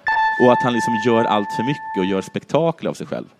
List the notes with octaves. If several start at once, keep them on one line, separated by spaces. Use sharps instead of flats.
A5 A6